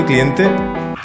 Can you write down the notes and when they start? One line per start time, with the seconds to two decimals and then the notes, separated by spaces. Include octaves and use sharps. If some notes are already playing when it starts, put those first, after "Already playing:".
Already playing: E3 G3 B3 G4 C#5
0.14 E3
0.44 G3 B3 G4 C#5
0.75 E3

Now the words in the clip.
y cliente